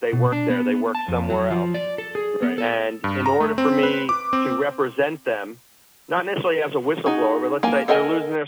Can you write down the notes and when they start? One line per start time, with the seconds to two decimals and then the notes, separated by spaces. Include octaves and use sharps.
0.13 B2
0.32 D4
0.50 B3
0.95 A5
1.08 F2
1.30 F#3
1.50 F3
1.74 D5
1.98 A4
2.15 G#4
2.43 B3
2.58 A4
3.04 G2
3.26 A#5
3.40 A3
3.58 C4
3.83 B4
4.09 D6
4.33 C4
7.06 D#4 F#4 G#4
7.63 A#3 A#4 G#5
7.88 A4 A#4 D#5 G5 G#5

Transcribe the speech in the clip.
they work there. They work somewhere else. Right. And in order for me to represent them, not necessarily as a whistleblower, but let's say they're losing their